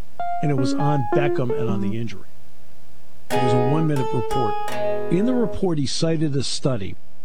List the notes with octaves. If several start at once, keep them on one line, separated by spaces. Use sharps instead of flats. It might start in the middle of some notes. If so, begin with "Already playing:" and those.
F5
C#4
G#5
F4
A4
G3
B3 D#4 G#4
A4
G#4
B2 G#3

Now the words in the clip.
and it was on Beckham and on the injury. It was a one minute report. In the report, he cited a study